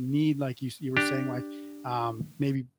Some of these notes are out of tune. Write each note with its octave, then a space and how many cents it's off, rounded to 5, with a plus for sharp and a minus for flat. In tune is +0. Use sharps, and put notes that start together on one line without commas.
D4 +0 G4 +0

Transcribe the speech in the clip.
need, like you you were saying, like um, maybe